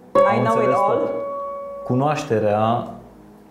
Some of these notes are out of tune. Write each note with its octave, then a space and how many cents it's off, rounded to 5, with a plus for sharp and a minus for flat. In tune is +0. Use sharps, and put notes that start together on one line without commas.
C#5 +20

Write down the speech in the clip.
I au know it all. tot. Cunoașterea